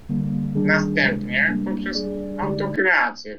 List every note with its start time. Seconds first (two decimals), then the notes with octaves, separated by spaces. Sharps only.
0.09 D3 G3 A#3
0.55 D#3 G3 D4 G#4
1.02 C3 F3 G#3
1.48 G3 A#3 D4
1.95 G3 D4 G#4 D5
2.42 D3 G#3 D#4 G4 D5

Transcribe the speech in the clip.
następnie poprzez autokreację,